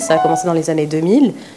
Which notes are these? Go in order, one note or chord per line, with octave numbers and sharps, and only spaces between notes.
E5
C6
F#5